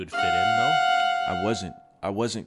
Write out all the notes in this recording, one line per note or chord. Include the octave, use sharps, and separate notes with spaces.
F5 F#5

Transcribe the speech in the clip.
would fit in, though? I wasn't. I wasn't